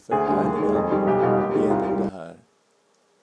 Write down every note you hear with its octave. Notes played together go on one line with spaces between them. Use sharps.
D2 G#4
D3 G3
D#2
D#3 G#3
F2
D#3 G3
B1 G4
B2 G3 F4
D#2 G4
D#3 G#3
C2 F4
C3 G3